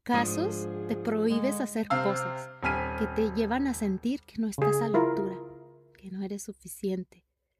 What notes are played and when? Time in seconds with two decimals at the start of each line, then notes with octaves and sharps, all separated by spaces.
0.14 G#2 F3 D4 G#4 D#6 D#7
1.30 D3 G#3
1.90 C3 C4 F5 E6
2.63 D#1 C4 G#5 F6 B6 D#7
4.58 C#3 G#4
4.94 E4 F4 A#4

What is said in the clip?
casos, te prohíbes hacer cosas que te llevan a sentir que no estás a la altura, que no eres suficiente,